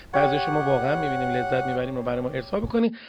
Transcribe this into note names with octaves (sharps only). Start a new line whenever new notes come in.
G4 C#5 F#5